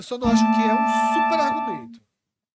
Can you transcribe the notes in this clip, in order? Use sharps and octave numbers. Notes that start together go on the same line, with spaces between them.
A3 A#3 D5 E5 A5